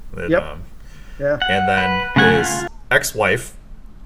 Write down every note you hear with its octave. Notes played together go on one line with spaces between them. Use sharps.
F#5
B4
C#3 A3 F#5 G#5
F4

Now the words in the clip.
That, yep. Um, yeah. And then his ex-wife